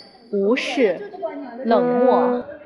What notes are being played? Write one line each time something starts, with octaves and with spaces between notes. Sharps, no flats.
B3